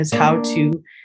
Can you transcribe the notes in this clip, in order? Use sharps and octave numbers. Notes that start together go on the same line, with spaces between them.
A#3 D4